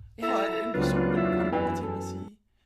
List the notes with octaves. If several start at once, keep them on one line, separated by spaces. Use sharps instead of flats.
E4 A4 A#5
C#2 F#3 A#3 C4 D4 F4 B4
E2 E4
F#2 E3
A4